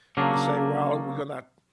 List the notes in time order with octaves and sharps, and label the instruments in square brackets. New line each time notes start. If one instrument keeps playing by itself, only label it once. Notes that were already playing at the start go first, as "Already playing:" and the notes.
[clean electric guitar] C#3 F#3 A#3 D4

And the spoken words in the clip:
You say, well, we're gonna